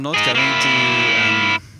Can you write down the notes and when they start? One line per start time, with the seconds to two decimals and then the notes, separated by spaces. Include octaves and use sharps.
0.14 D#4 G#4
0.35 A#3 E4